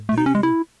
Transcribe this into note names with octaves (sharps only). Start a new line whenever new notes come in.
A3
D#4
C#4
G#3
E4